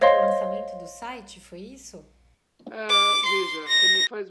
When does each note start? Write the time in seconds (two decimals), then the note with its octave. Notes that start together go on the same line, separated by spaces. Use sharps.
0.01 C5 C#5 D#5 F5 C6
2.90 D6
3.26 C6
3.68 A#6